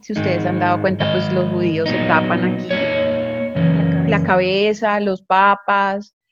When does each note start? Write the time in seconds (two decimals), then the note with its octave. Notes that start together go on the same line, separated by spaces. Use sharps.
0.16 G#2 D#3 G#3 D#4
1.00 G#2 D#3 G#3 D#5
1.86 A#2 F#3 B3 D#4
2.70 A#2 A#3 D#4 C#5
3.55 F#2 C#3 E3 A#3 C#4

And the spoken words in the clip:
Si ustedes han dado cuenta, pues los judíos se tapan aquí. La cabeza, la cabeza los papas,